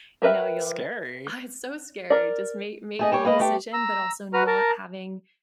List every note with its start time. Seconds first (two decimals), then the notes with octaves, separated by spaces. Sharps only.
0.22 B3 A#4 B4 E5 G5
2.10 A#4 D5
2.99 A3 G#4 D#5
3.12 G3 G4 C#5
3.25 A#3 B4 D#5
3.40 A3 G4
3.73 A#5 E6
4.33 F#4 B4 A#5 F6
4.47 A#4 A5 A#5